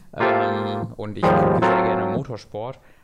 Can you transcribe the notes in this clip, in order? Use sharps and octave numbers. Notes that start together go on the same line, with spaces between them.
A#3 F4 G4 A4 C5
D#2 G#2 F3 G3 G#3
F#3 C4 F4 A4 A#4